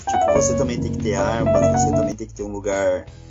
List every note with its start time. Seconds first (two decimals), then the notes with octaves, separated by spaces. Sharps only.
0.07 G5
0.14 F#5
0.21 E5
0.28 D5
0.35 F#1 C#5
0.56 E2
0.77 F#1
0.97 F#1
1.19 F#1 D5
1.40 F#1
1.46 E5
1.55 D5
1.61 F#1 E5
1.74 F#5
1.81 D3
1.93 E5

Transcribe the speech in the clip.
Tipo, você também tem que ter armas, você também tem que ter um lugar